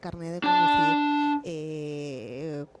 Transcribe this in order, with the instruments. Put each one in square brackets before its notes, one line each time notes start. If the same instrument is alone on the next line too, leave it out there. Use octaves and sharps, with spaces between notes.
[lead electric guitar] D4 A5